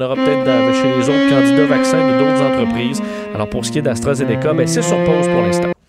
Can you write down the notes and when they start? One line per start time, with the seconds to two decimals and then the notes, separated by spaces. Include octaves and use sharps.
0.15 C4
0.45 C4
1.09 C#4
1.70 C4
2.63 A#3
2.94 G#3
3.56 A#2
4.19 C3
4.50 E3
4.80 F3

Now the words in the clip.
aura peut-être chez les autres candidats vaccins de d'autres entreprises. Alors, pour ce qui est d'AstraZeneca, ben, c'est sur pause pour l'instant.